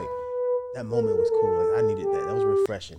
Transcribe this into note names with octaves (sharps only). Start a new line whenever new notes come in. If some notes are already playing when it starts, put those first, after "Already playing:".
Already playing: B4
A#4
A4
A#4
A4
G4